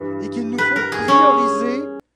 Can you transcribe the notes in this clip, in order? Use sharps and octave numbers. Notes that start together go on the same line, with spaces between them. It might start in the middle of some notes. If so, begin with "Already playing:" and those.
Already playing: G2 E3
B4
A#4
G#4
C#4